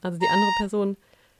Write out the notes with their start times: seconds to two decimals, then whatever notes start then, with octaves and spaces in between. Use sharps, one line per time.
0.22 A#5